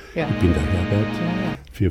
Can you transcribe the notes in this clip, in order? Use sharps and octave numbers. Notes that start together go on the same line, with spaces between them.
A#2 G#3 D#4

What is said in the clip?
ja. ich bin der Herbert für